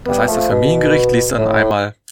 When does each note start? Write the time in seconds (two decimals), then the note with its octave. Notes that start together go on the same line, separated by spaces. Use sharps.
0.06 G3 B3
0.28 F3 A3
0.50 B2
1.39 A2